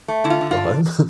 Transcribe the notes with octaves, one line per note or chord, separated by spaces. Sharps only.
A3
D3 E4
F4
D3
F4
D4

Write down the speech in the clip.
daheim.